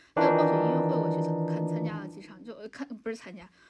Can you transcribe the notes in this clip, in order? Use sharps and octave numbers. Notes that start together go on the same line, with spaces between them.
D#3 E3 D4 D#4 F4